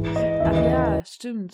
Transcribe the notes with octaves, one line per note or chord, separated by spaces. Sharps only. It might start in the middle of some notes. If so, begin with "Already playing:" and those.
Already playing: G#2 E3
D#5
D#2 C#3 E3 E5
D#5